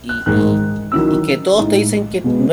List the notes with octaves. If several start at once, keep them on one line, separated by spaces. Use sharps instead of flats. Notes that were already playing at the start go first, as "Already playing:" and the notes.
F#6
G#2 D#3 G#3 F#6
D#3 F#3 C#4 E4 E6
A2 G#3 D#4
B2 G#3 B3